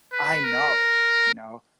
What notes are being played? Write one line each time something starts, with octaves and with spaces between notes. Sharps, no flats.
B4
A#4